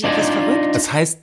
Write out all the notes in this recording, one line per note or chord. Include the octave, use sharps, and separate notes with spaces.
D4 D#4 F4 D5 D#5 G#5